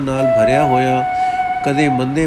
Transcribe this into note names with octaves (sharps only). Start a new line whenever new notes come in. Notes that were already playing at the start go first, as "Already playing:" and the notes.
E5
F#5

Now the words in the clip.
ਨਾਲ ਭਰਿਆ ਹੋਇਆ, ਕਦੇ ਮੰਦੇ